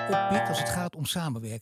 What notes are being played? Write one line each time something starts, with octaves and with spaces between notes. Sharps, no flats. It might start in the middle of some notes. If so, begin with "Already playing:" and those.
Already playing: A#2 E5
G3
A#2
A#2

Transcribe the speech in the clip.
oppikt als het gaat om samenwerken.